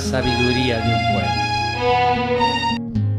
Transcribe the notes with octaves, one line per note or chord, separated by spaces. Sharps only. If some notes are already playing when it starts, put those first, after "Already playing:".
G#5
F5
G#5
B3
A#5